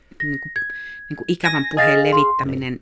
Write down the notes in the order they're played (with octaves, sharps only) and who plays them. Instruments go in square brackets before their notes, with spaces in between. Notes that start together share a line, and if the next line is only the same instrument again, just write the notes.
[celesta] A#6
G#6
[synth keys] G#5 A#6
[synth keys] G#4 F5 [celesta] D#5 A6 A#6
[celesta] C6